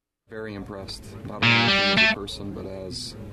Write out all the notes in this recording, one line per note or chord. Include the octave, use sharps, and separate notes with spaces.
A#2
G3
A3